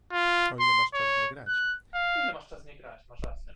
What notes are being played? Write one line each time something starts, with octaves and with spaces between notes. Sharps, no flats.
F4
C6
C#5
F#6
F5